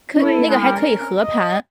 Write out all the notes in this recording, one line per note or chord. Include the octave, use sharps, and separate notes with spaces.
E4 A4
C#4 A#4
D#5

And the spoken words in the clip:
可那个还可以合盘。